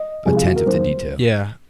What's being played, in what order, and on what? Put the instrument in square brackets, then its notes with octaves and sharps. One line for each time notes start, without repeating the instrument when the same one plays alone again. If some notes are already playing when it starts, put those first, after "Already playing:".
Already playing: [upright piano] D#5
C3 F3 G#3 G#4
F4
F#4
A#4
F#2 D#3 A#3 C5